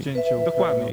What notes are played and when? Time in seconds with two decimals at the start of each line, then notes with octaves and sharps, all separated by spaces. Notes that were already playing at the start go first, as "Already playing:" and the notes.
0.15 B4 E5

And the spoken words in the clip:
Odcięcie Ukrainy Dokładnie.